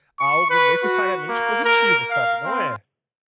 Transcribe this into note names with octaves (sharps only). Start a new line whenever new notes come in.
C#6
B4
F#4
A#3
A#4
F5
C4